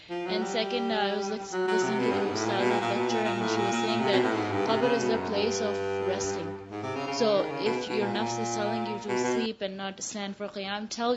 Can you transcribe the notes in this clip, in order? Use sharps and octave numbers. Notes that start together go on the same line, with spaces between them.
F3
F#3
G3
F#3
F#3
C3
B2
G2
G#2
A2
A#2
B2
A#2
A#2
B2
A#2
A#2
A2
A#2
A#2
A#2
C3
B2
A2
G#2
G2
C3
C#3
B2
F#2
G2
G#2
C3
C#3
C#3
C#3
D#3
C#3
B2
B2
A#2
A#2
B2
B2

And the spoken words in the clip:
And second, I was listening to Ustaz's lecture and she was saying that qabr is the place of resting. So if your nafs is telling you to sleep and not stand for qiyam, tell